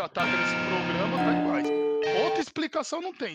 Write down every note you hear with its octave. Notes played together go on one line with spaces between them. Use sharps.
F3 B3 D#4 F6 D7
D4 D#5 F#5
A4
D#5 G5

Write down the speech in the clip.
ataca nesse programa, tá demais. Outra explicação não tem.